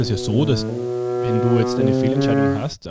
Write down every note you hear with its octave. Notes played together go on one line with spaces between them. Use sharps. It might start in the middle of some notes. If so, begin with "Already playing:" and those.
Already playing: B2
A2
B2
C3
C#3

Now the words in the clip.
es ja so, dass wenn du jetzt eine Fehlentscheidung hast,